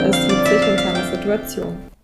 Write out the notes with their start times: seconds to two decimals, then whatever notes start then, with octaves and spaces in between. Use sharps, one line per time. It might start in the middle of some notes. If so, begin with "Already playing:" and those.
Already playing: F2 D3 F3 C4 G5
0.13 F5
0.29 D5
0.45 E5
0.62 F5
0.78 F5
0.95 G5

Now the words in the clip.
ist mit sich und seiner Situation.